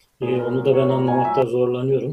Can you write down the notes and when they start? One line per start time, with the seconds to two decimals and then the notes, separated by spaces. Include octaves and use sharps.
0.22 A#2 G#4
0.39 A#4
0.56 F#3
0.74 C#5
0.90 A#2 A#5
1.08 G#5
1.25 F#3 E5